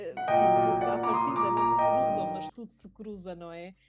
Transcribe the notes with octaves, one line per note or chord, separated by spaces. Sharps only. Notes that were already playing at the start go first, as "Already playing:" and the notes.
F#5
A#2 D#5 G5
F#3
A#2
A#2
A#3 D5 F#5
A#2 A#5 D6
A#2 C6 D#6
A#2
A#5 D6
A#2
A#3 A#5 D6
A#2
D#5 G5
A#3
G2
D#3